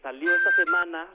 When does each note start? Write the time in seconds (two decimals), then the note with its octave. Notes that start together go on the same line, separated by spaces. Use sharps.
0.26 G6
0.67 F6